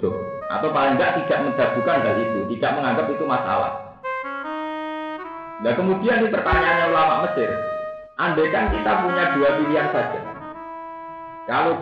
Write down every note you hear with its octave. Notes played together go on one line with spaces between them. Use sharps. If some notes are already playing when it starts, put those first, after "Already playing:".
C#5
D#5
C#5
C#5
C#5
C5
C#4
D#4
F#4
E4
F#4
C5
C#5
D#5
D#5
C#5
C5
E4
D#4
A3
C#4
C#4
D#4
E4
F#4
G#4
A4
E4
C#4
D#4
E4